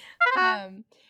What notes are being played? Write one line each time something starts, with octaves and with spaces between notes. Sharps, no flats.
F5
B4
C5
F#4